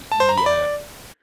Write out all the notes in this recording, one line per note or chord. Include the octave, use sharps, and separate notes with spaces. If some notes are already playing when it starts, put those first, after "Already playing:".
A5
C5
A#5
B5
D5